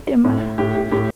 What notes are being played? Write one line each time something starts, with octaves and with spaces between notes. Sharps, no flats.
A2
A2 G4
G4
A2 G4